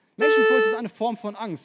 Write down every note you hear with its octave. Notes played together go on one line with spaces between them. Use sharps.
A4